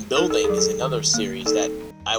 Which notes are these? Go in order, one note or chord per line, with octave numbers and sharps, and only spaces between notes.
D#4 A#4
A4
G#4
F#3
A4
D#3
A#3
D#4 A4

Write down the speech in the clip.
Building is another series that I